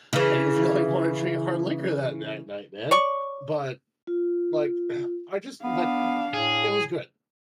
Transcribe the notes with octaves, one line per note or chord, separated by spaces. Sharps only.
C#3 E3
C#5 D5 C#6
F4
B3 D4 F5
A2 G#4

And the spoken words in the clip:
I didn't feel like wanting to drink hard liquor that night, night, man. But like, I just. But it was good.